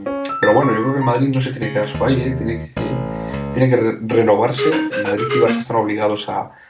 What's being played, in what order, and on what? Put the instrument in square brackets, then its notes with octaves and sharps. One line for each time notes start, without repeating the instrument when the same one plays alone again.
[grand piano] C#4
E6
A6
C#6
A#5
[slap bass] C#3
D#2
A1
C#2
[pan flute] G#4
D#4
C5
B4
A4
G#4
A#3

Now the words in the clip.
pero bueno, yo creo que el Madrid no se tiene que dar su aire, tiene que, tiene que re renovarse. Madrid y Barça están obligados a, a,